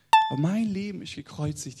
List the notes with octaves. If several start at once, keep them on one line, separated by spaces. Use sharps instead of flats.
A5